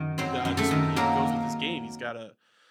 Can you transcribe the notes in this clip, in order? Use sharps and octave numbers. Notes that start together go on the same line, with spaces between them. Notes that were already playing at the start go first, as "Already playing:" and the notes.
Already playing: F#2 D#3
F#3 C4 C5
F#2
A3 A4
D#3
F#3 A#3 A#4